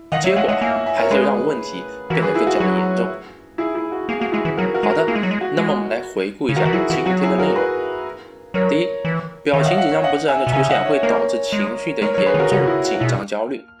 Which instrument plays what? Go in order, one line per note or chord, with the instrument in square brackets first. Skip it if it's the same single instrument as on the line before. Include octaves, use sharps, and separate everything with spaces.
[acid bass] D#3 [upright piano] D#5 F#5
[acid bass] F#3 [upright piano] C#5 E5
[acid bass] G#3 [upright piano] D#5 F#5
[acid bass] G#3 [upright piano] D#5 F#5
[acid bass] A#3 [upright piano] E5 G#5
[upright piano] E5 G#5
A#4 C#5
[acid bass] G#3 [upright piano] G#4 B4
[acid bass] E3 [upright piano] F#4 A#4
[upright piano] G#4 B4
E4 G#4
F#4
[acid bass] F#3 [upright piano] F#4
[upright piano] E4 G#4
E4 G#4
F#4
[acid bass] A#3 [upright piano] G#4
[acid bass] A#3 [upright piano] F#4
[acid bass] G#3 [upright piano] E4 G#4
[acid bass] E3
[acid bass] F#3 [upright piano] F#4 A#4
[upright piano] F#4 A#4
[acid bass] G#3
[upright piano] F#4 A#4
[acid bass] A#3 [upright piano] E4 G#4
[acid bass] G#3
F#3
G#3
[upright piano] F#4
[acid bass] G#3
C#3
[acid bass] D#3 [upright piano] F#4 A#4
[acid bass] E3
[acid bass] F#3 [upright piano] E4 G#4
[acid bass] E3 [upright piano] F#4
[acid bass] F#3 [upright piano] F#4
[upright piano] E4 G#4
F#4 A#4
G#4 B4
[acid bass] F#3 [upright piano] A#4 C#5
[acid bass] E3
[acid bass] D#3 [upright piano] C#5 E5
[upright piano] D#5 F#5
D#5 F#5
C#5 E5
D#5 F#5
E5 G#5
[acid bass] B2
[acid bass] C#3 [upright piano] E5 G#5
[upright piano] D#5 F#5
C#5 E5
[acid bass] A#3 [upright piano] A#4 C#5
[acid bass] G#3
[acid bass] G#3 [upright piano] A#4 C#5
[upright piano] A#4 C#5
[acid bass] F#3
[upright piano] G#4 B4
[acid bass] D#3
[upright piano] F#4 A#4
[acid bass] C#3 [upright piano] F#4
[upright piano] E4
F#4
F#4
[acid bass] B2 [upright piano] E4 G#4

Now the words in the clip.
结果还是让问题变得更加的严重。好的，那么我们来回顾一下今天的内容。第一，表情紧张不自然的出现会导致情绪的严重紧张焦虑，